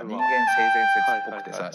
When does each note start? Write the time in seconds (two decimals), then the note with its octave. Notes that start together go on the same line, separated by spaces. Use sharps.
0.20 A5
0.48 G5